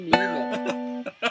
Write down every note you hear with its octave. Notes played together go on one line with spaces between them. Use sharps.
B3 B4 D5 F#5 A5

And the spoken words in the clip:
Milan.